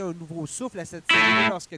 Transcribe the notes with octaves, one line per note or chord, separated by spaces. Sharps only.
A3 E4